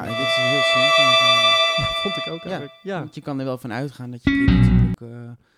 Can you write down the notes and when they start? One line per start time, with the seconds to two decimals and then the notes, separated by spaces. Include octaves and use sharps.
0.11 E5 D6
4.27 C#4
4.48 A#1 B2 F#3